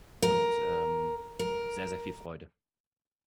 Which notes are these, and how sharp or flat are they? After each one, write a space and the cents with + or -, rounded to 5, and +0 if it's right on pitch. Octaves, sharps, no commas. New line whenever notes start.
A#4 +10
A#4 +10